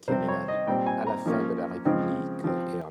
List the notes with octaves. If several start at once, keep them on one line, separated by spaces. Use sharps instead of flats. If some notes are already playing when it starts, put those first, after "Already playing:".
C3 G3 C4 C5
C#5
D#5
A#2 G3 C4 G5
G#5
A#5
F3 A#3 C#4
C#3 F3 G#3 C4
F3 C4